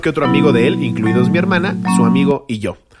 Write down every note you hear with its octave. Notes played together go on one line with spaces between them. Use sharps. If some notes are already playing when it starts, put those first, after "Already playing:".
B2 F#3 B3 E4
A2 F#3 A3
F#3 A#3 C#4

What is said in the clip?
que otro amigo de él, incluidos mi hermana, su amigo y yo.